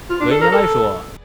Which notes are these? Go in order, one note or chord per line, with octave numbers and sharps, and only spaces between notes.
F4
D4
A4
A#4
A4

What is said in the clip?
对你来说